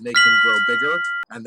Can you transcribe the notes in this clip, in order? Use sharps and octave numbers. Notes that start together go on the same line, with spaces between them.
F6 B6 F#7